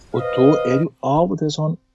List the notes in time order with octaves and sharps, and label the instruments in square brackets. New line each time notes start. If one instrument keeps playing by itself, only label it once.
[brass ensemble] B4 C5 D#5 F5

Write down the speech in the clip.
Og da er det jo av og til sånn